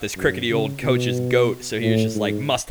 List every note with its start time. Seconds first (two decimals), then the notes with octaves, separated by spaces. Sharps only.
0.17 F#2
0.50 C#3
0.83 B2
1.81 A2
2.15 G#2